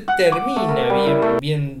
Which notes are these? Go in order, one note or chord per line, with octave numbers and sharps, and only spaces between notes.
F#5
D6
A3
A#4
G3
E4
A3